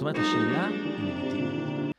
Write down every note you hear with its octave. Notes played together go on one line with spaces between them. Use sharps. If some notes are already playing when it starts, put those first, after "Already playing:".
Already playing: F3 G3 G#3 A#3
G3 A#3 D#4
F3 G#3
F3 G#3 D4
F3 G#3
D#3 G3
C3 D#3
G#2 C3
A#2 D3
C3 D#3
A#2 D3